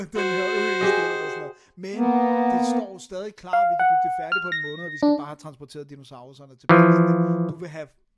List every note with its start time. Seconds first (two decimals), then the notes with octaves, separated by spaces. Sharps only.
0.16 F#4 C5
0.81 G4 G#4 D#5
1.95 A#3 B3
3.53 F5
3.80 F#5
4.32 F6
4.52 A#6
5.03 D4
6.69 E3 F3